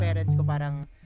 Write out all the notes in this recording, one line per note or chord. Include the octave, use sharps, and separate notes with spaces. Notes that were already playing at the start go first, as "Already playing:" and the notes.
Already playing: G2
D3